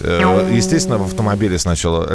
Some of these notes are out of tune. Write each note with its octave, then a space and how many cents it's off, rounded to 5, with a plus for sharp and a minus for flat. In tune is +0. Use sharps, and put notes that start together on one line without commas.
F#3 +20